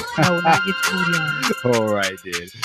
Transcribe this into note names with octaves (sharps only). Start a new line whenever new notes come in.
C5 F6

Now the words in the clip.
No, not get your booty on. All right, then.